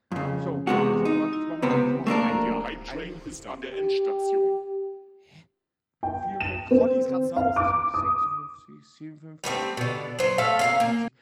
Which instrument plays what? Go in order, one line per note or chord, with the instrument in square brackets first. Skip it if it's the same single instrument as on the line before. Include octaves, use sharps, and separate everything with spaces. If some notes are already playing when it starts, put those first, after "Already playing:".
[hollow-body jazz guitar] F2 C#3
E2 C3 G#3 F#4
D#4
C#2 C3 B3 C4
A3 A#3 D4 A#4
[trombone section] G4
[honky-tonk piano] G5
E7
C4
F5
D6
D#6
[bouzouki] G3 A3 B3 C4
B2 D3
F#3 C5
A3 A4 E5 F5
C#4 F5 A#5
A#3